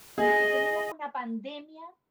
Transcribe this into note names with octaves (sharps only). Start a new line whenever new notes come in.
G#4 D#5